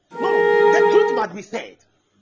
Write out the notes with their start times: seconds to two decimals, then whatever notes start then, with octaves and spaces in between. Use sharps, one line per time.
0.16 G#4 A#4